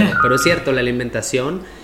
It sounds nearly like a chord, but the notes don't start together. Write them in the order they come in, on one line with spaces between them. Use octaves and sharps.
F#6 F6 D#6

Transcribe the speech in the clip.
Pero, es cierto, la alimentación,